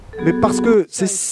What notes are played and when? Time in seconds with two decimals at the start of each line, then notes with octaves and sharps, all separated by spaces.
0.13 A4
0.18 F#3 B3 F#4 G#4
0.54 F#3 B3 F#4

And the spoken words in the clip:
Mais parce que